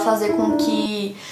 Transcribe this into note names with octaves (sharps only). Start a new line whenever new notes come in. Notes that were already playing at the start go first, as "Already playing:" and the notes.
Already playing: E4
E4
D#4
D4
D#4